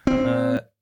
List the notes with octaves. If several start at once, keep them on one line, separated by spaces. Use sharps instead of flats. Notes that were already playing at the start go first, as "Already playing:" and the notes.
C4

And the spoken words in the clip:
eh,